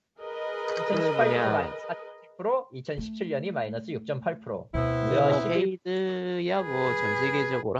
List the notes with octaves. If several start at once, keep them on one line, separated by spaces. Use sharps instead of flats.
G#4 A#4 B4 D#5
A3
D2 B2 B3 C4 E4
G#4 B4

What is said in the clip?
2018년이 뭐냐. 마이너스 4.7%, 2017년이 마이너스 6.8%. 근데 무려 뭐 11, 케이드야 뭐전 세계적으로